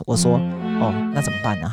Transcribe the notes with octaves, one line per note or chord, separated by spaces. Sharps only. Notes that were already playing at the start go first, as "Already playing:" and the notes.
F2 F3 C4
A3 F#4
D#5